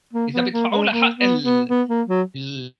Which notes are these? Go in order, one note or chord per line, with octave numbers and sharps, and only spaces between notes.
A#3
B3
A#3
G#3
A#3
B3
B3
B3
A#3
F#3